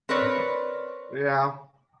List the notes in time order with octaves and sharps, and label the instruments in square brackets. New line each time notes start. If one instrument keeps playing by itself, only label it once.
[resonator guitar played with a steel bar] C4 A#4 B4 C#5 D5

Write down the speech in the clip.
Yeah.